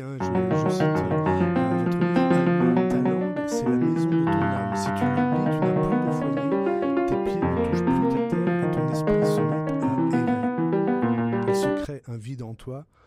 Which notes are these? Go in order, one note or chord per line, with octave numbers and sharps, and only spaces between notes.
F#2
F#3
D#3
F#3
D#3
F#2
D#3
F#2
F3
C4
F3
F3
F3
C4
F3
F3
B2
F#3
B2
F#3
D4
D4
A#3
B2
E3
E3
E3
G2
G2
G2
G2
G2
B3
B3
D#3
D#3
F#3
D#3
B3
D#3
C#4
C#4
G3
F4
C#4
F4
G3
G3
F2
A#3
F3
C3
A#3
A#3
F3
F3
D#3
D#3
D#3
G#3
D#3
D#3
D#3
C#4
C3
E3
B3
B3
B3
E3
G3
B3
A#2
A#2
G3
G3
D4